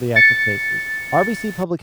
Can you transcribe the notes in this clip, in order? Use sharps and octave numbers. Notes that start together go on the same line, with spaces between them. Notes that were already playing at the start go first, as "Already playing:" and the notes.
A6 C#7